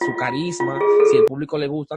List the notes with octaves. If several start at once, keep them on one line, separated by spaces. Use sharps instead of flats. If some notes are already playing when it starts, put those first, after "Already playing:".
F4
F4
G#4
A4